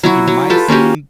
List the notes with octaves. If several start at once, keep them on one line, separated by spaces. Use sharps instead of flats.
F#3 E4 F#4
F#3
F4 G4 A4 B4
A#3 C#4 F#4 G4